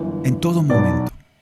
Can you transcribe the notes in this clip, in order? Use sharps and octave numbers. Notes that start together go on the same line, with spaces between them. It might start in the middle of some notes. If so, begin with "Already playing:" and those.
Already playing: G1 F#2 E3
B1 B2 F#3 D5